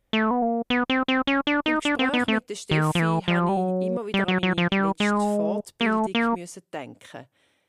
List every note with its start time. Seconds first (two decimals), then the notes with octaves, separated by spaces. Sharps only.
0.13 A3
0.31 B3
0.42 A#3
0.70 B3
0.90 C4
1.08 C4
1.27 C#4
1.47 D4
1.66 D#4
1.85 D4
1.99 C4
2.14 B3
2.28 A3
2.71 D#3
2.95 F3
2.99 E3
3.28 F3
3.49 G3
3.57 F#3
4.14 G3
4.28 F#3
4.43 F#3
4.58 F3
4.72 G3
5.00 G#3
5.81 A#3
5.86 A3
6.15 A#3